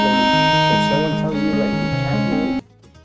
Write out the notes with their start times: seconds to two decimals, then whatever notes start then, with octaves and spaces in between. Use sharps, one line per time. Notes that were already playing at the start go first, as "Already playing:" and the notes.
Already playing: G#3 D#4
0.13 C4
0.33 D#3
0.53 D#3
0.72 G#3
0.93 D#3
1.13 G#3
1.32 G#3 C#4
1.53 G#3
1.73 D#3
1.92 C3
2.13 G#3
2.32 C4